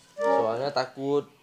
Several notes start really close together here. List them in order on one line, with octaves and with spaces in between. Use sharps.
D5 A#4 C#4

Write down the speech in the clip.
Soalnya takut